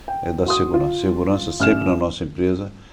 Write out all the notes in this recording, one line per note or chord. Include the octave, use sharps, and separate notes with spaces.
G5
F#4 C6 D#6
F4
A1 F6 E7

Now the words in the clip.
é, da segurança. Segurança sempre na nossa empresa